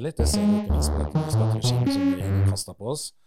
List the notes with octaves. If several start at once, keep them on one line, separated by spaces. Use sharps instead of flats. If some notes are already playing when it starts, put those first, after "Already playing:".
D2
G#3
D2
D2
D#3
A2
B2
C#4
G2